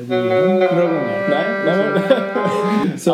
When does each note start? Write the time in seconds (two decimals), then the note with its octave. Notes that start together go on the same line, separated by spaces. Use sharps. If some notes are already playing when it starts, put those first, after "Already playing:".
0.11 F#3
0.30 F#3
0.48 F#3
0.60 F#3
0.66 F3
0.85 G3
2.34 G#3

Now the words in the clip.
och gå igenom några gånger? Nej, nej men, så